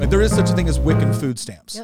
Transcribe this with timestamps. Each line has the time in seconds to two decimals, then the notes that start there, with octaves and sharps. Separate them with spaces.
0.03 B1
0.31 A2 F3 G#3
0.60 B1
0.89 A2 F3 G#3